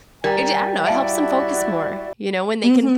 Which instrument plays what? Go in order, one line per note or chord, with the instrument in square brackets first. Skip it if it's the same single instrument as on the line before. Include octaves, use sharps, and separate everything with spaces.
[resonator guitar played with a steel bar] G3 [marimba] A#4 G5 [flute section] G#5 A#5
[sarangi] E4 [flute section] F#4 G4 D5 [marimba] E5 F5 A5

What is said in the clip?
it, I don't know, it helps them focus more. You know, when they can Mhm.